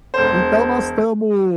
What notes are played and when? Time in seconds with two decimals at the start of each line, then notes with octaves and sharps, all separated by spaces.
0.14 E1 C5